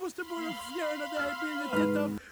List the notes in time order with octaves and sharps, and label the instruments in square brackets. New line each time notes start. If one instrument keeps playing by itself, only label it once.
[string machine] F5 B5 C6
[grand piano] E6 F6
[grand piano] G#2 [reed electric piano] B4 F6